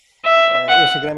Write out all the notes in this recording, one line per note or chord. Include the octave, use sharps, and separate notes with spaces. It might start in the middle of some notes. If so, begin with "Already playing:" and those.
E5
F#5